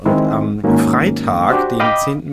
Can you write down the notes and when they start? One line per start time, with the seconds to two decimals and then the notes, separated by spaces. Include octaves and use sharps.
0.05 D#3 E3 G#3 C4 E4
0.63 D#2 G#2 D#3 F#3 A#3 C#4
1.49 D4 F#4 G4 C5
1.80 D#5 F5 G5 B5 D6 D#6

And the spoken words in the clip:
Und am Freitag, den 10.